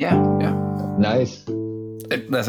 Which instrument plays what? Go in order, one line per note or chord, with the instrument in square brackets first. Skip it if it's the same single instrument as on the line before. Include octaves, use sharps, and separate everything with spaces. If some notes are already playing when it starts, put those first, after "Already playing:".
[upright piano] G2 D3 A3 G4
A2 A3 E4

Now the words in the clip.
Yeah, yeah. Nice. It, there's